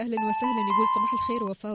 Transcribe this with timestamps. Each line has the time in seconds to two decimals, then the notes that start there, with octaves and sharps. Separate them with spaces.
0.17 A5
0.30 A5
0.44 B5
0.58 B5
0.70 C6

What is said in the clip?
أهلا وسهلا يقول صباح الخير وفاء